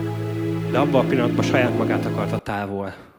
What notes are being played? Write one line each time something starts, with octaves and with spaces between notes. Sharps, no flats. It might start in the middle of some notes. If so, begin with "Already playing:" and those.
Already playing: A2 E3 E4 G#4
D4 F4
C4 E4
D4 F4
A2 E3 E4 G#4